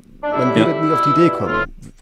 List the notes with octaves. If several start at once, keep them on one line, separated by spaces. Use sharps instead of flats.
D4
A2 G3 E4
B2 G3
A2 F3 F4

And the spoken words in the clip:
man würde ja. nie auf die Idee kommen.